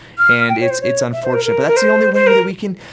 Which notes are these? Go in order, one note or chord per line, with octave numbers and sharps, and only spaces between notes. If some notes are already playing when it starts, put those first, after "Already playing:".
F6
G5
C#5
C5
C#5
E5
C5
A#4
A#4
A#4
C5
C5
A#4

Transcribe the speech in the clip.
and it's it's unfortunate. But that's the only way that we can.